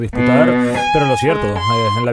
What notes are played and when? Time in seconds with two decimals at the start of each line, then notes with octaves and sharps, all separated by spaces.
0.14 B2
0.78 G#5
1.27 G#3
1.58 C6